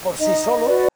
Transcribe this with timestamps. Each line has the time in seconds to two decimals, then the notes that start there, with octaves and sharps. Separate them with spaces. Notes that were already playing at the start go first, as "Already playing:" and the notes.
0.19 D#4 D#5
0.66 F#4 B4 D5